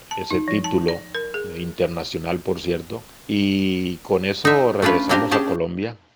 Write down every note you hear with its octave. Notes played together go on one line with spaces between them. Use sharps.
A5
D#4
F3
A5
D5
A#4
G#4
D#4 E5
A3 C#4 D4 F4 B4
A#3 C4 D4 G4 A#4
C#4 G4 G#4 A5